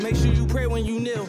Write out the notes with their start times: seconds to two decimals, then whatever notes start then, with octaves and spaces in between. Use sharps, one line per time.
0.11 C#2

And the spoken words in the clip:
Make sure you pray when you kneel.